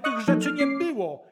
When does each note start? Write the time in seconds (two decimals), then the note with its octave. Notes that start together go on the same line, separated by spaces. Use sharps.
0.04 D#5 C#6 D#6 F#6
0.28 F3 F#3 A#3 D#4 A4
0.42 F6
0.59 C#4 D6 C7